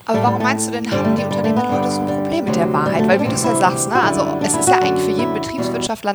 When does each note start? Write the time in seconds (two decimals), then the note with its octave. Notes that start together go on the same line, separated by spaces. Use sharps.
0.14 A2 G3 A3
0.27 G3
0.40 A3
0.92 G2 D3 G3 C4
1.05 A3
1.18 G3
1.31 G3
1.44 A3
1.56 B3
1.69 G2 D3 G3
2.08 G3
2.47 D2 C3 F#3
2.86 G3
2.99 A3
3.12 C4
3.19 D4
3.24 D2 C3 E3 G3 C4
3.44 E4
3.63 G4
3.95 F#4
4.02 F#2 D3 G3 E4
4.41 D4
4.54 E4
4.67 F#4
4.80 F#2 D3 F#3
5.19 E4
5.58 E2 B2 G3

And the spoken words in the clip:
Aber warum meinst du denn, haben die Unternehmen denn heute so ein Problem mit der Wahrheit? Weil wie du es ja sagst, ne, also es ist ja eigentlich für jeden Betriebswirtschaftler